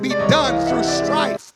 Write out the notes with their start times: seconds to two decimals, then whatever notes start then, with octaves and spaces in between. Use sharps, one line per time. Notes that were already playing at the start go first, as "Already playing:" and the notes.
Already playing: C3 G#3
0.10 D5
0.19 C2 C#5 D#5
0.46 E3 D#5 F5
0.67 E5 F#5
0.74 C3
0.88 D5 E5
1.01 G#3
1.07 D5 E5